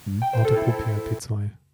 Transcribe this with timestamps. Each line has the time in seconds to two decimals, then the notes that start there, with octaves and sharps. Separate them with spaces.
0.22 G5
0.33 C5
0.45 A4
0.57 E4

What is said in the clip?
Mhm. Autopro PHP 2.